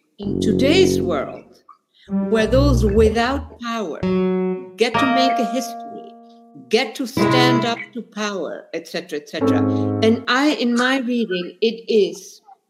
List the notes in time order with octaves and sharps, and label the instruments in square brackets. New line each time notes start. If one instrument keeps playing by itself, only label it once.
[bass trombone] F#1
[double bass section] G3
B1
D#2
[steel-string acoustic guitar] F#3
[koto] A#3 D#5
[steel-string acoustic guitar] C3 G#3 E4
[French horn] G#2 [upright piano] C4 C#4 A4